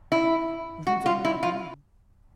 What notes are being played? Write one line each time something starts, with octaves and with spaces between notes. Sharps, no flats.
E4
F#4
F4
E4
F4